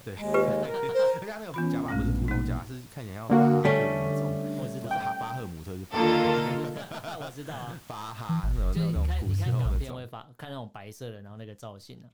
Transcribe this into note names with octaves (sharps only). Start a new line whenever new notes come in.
D#2 G#3
F4 G4 B4
A#4
C5
E3 B3 C#4 F4 B5
A#1 G2 B2 G#3 A3 C#4
A#3 D#4
D3 A#3 F#4
D3 G3 A3 C#4
G5
D3 D#3 A#3 F4 A4 A#4
E3
G#1
F#1
E3
D2
G2
B2
A#1